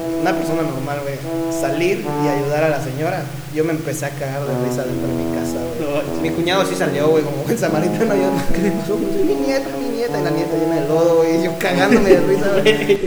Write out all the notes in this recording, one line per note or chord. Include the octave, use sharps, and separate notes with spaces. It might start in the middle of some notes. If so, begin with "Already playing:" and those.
Already playing: E3
E3
D3
B2
E2
E2
F#2
G#2
C#3
E3
E3
C#3
C#3
D3
E3
E3
C#3
D3
D3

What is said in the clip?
una persona normal, güey, salir y ayudar a la señora, yo me empecé a cagar de risa dentro de mi casa, güey. No, mi cuñado sí salió, güey, como buen samaritano. Yo, ¿qué le pasó? Mi nieta, mi nieta, y la nieta llena de lodo, güey, y yo cagándome de risa, güey.